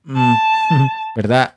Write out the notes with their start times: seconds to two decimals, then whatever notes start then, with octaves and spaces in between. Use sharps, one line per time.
0.17 A5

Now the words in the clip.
Mm. ¿verdad?